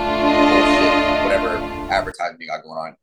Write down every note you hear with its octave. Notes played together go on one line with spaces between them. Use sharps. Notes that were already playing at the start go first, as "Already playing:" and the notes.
Already playing: A3 D4 F4
D#5